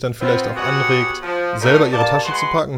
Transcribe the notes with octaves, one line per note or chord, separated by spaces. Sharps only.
B3 C4 F4
B2 G4 G#4 C#5 F#5
F3
A3 A#3 D4 D#4 G4 A#4
G2 A#3 D5 A5
G#3 F#4 B4 F#5 C6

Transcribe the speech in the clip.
dann vielleicht auch anregt, selber ihre Tasche zu packen.